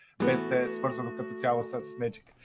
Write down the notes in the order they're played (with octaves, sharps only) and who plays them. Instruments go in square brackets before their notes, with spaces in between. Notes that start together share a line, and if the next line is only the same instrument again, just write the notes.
[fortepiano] E3 B3 [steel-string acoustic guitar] A3 [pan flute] F#4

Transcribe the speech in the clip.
без да е свързано като цяло с Magic.